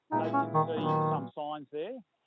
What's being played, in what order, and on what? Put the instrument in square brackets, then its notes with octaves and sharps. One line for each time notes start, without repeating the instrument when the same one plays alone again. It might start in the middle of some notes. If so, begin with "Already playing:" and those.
[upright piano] A#2 G#3 B3 E4 [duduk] D#4
[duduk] C#4
D#3
[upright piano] A#2 F#3 B3 [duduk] D#3